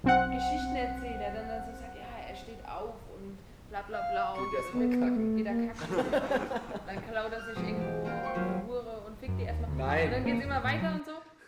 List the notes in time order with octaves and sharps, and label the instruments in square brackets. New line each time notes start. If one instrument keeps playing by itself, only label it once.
[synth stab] B1 C4 F#5
[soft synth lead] F5
C#6
B3
A3
A#3
[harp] F6 G6
G#2 B2 F3 C4 D#6
E3 G4
A#3 C4 C5 F5 G5
G5 C6 C#6 G6
D#2 F#3 F4
[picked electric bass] F#2
D#2
D2
F2
G#1
A#3
F1
A2
F#3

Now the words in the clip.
Geschichtenerzähler, dann, dann so sagt, ja, er steht auf und bla bla bla. Geht und erst mal wird- kacken. Geht er kacken. dann klaut er sich irgendwo eine Hure und fickt die erstmal. Nein. Und dann geht es immer weiter und so.